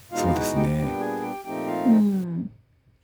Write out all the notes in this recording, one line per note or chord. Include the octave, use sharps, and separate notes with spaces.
E2 B2 G#3 B3 D#4 F4 F5
F5
F#4 F#5
G4 G5
A#2 G3 B3 D4 G4 G5
G#4 G#5
G4 G5
A#2 F3 A3 C4 D#4 G4 G5
F4 F5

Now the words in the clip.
そうですね。うん。